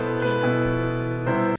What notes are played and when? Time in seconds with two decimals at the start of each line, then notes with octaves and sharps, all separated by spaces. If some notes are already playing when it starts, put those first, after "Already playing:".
Already playing: B2 B3 E4 A4 B4 C5
0.22 B4
0.43 B2 B3 E4
1.26 C3 G3 B3 E4 C5